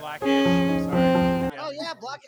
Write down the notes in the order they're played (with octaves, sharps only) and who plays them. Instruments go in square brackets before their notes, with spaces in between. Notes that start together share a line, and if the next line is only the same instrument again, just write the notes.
[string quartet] C#4 [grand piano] G#4
[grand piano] F3
D#4
[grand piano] F3 [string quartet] C4
[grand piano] F3